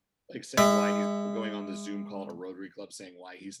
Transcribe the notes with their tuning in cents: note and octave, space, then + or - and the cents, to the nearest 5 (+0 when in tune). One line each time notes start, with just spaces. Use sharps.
G#3 -35 E5 +0